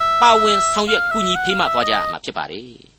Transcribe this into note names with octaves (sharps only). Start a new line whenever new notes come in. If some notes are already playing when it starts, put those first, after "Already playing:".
Already playing: E5
F5
E5
F#5
F5
E5
D#5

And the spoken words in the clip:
ပါဝင်ဆောင်ရွက်ကူညီဖေးမသွားကြမှာဖြစ်ပါတယ်။